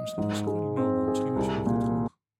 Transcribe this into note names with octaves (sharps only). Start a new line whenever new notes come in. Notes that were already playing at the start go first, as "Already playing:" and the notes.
Already playing: D#5
G#2
G#3
C4
G#4
C2
A#2